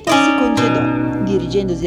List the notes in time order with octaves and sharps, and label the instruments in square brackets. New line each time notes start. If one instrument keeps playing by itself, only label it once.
[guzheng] C#4 D5 D#5 [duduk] D#4
[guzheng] B2